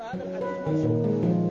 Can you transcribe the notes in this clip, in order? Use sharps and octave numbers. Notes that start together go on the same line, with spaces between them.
F#3
B4
D#3
A#2
G#3
F3